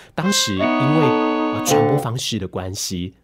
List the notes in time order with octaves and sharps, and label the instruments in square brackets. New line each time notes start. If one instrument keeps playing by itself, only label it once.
[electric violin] C5
[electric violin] B3 C#5 [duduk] D#4 [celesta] D#5 E5 C#7
[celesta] A4 A5
[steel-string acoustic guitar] D2 D3 [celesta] F5 G5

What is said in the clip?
当时因为啊传播方式的关系。